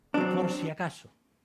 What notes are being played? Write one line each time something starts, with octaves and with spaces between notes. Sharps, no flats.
F#3 C4 D4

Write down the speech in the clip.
por si acaso.